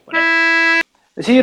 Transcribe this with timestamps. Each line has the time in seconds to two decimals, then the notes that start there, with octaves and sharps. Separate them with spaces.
0.14 E4